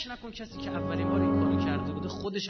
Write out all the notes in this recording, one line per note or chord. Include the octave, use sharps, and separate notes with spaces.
F#1 G2 F#3 G#3 C#4